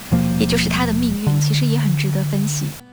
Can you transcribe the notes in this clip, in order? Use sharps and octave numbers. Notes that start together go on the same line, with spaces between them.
D#1 B2 F3 A#3
D3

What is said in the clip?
也就是他的命运，其实也很值得分析，